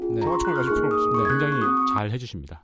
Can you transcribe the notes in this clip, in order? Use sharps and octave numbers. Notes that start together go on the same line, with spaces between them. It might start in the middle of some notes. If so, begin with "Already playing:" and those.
Already playing: C#4 F4 G#4
A#5
C#6
C6
F#6
F6
A#3 D#4 G#4 C#6
D#6
C#6
G#6
F#6
C#6
C4 F#4 D#6
C#6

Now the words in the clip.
네. 정화청을 가실 필요는 없습니다. 네. 굉장히 잘 해주십니다.